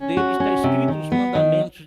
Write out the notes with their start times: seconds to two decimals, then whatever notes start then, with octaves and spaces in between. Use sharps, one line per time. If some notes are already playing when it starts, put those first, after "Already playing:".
Already playing: C#4
0.17 F#4
0.40 C#4
0.64 C3
0.88 D#3
1.12 B3
1.35 D#3